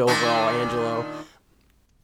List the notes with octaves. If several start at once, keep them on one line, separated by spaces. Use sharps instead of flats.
A#2 D#3 D4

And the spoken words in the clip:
overall, Angelo.